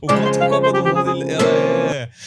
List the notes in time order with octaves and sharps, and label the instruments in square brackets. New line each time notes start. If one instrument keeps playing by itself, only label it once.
[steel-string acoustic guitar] F2 C#3 F3 G#3 [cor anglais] D5
[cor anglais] C5
F5
C#5
C5
G4
G4
G#4
G#4
[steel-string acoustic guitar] C3 F3 A#3 C#4 [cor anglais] A4